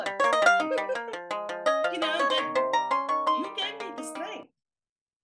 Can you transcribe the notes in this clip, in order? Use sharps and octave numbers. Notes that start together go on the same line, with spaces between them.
G3
A#3 C#5
D#5
G3 F5
D#4
G3
A#3
F3
G#3
F3
C#4 D#5
F3 F5
G#3 D#5
C#4 C#5
C5
D#3 C#5
C3 C5
G3 A#5
C#4 C6
D#3 C#6
D#4 C6
G3
C#3
A#3
D#4
G3